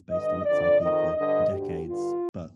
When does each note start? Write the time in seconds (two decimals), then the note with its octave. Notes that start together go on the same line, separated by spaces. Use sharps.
0.10 G2 D3 D#5
0.45 F2 D3 D5
0.80 F2 D#3 D#5
1.15 G2 D3 D#5
1.50 D2 D3 G4
1.85 G2 D3 F4